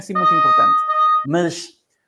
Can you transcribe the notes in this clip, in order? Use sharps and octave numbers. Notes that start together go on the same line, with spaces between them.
D#5
D#5